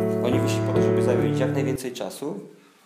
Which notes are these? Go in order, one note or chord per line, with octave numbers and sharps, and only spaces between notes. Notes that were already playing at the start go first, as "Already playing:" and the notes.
Already playing: A2 F#3 A3
A2
F#3 A3
D3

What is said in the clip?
Oni wyszli po to, żeby zająć jak najwięcej czasu,